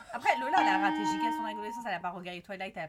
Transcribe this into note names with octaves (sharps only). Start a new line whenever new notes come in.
A#5
D#4 G5 G#5